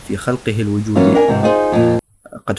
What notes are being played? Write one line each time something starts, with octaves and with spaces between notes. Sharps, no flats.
E3 F#3 A#3 C#4 F4
D4 A#4 F#5 G#5
G#2 C3 E3
D#4 F4 G#4 C5
F2 A#2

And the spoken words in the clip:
في خلقه الوجودي. قد